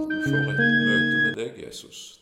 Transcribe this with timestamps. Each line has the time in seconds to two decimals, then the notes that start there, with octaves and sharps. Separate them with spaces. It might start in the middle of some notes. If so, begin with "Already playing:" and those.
Already playing: D#4
0.09 G6
0.26 C#3 G6
0.42 G6
0.58 A#3 G#6